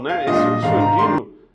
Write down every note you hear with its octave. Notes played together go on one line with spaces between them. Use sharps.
F5
A#2 G#3 D4 D#5
G#2 D#3 G#3 D4 F5
A#5
D#3 G#3 D4 C6